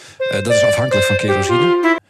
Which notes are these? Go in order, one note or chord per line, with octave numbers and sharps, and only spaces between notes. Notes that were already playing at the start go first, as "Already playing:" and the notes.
C5
D5
C5
G4
F4
E4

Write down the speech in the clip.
dat is afhankelijk van kerosine.